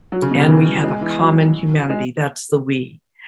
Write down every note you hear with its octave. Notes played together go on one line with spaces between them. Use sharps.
F#3
C#3
B2
C#3
E3
G#3
E3
F#3
G#3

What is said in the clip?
And we have a common humanity, that's the we.